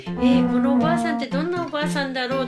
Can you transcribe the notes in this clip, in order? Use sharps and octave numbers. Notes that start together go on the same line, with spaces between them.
B3
B3
A#3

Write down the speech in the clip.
えー、このおばあさんってどんなおばあさんだろう？